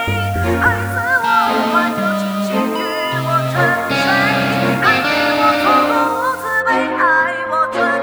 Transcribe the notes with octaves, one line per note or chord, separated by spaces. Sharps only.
G2
F2
G2
A#3 A5
G3
B5
C3
C2 C#4
C4 F#4
D4 D#4